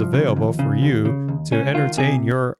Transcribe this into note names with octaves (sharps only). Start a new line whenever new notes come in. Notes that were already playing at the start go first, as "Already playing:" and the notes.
Already playing: C2 F3
C#3
D#2
C#3
D#2
C#3
D#2
C#2 C#4
D#3 F4
C3 G#4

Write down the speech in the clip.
available for you to entertain your